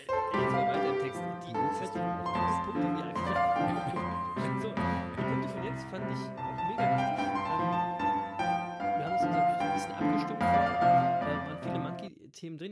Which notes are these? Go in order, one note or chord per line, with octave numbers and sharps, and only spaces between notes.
C5
A4
C3 G3 G4
F5
G2 G4
F3
G2 A4
F3
C6
F2 A5
D3 F3
F2 C6
D5
F5
D3 F3 G5
G5
F2 C6
C3 G3
F2
C3 G3
C2
C3 G3
C2 A5
A5
C3 G3 F5
G5
G2 G5
C6
A5
F3
A5
G2 A5
F3 G5
G2 F5
F5
D3 F3
F5
G2 G5
D3 F3
F2 F5
D5
F5
C3 F3 F5
F2 D5
C3 F3